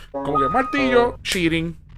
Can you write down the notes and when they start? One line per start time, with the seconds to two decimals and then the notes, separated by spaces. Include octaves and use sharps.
0.14 C#3
0.35 D#6
0.77 C3